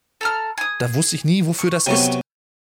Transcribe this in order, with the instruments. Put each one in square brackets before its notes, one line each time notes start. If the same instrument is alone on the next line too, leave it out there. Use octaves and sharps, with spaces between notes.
[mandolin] A4 A#5 F6
G#4 D#6
C#6
[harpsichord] C3 F#3 B3 [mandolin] G5 C#6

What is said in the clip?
Da wusste ich nie, wofür das ist.